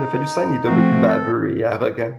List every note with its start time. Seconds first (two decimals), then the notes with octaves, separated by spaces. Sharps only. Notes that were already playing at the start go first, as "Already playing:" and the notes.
Already playing: D#4
0.66 F3 A3 C4 F#4
1.08 A4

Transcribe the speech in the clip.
Le fallu scène il est un peu plus baveux et arrogant.